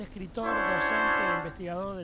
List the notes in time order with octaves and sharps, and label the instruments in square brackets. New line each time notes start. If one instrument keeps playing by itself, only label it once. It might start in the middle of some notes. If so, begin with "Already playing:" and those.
[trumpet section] C#4 D4 E4 F#4 C5 C#5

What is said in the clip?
escritor, docente e investigador de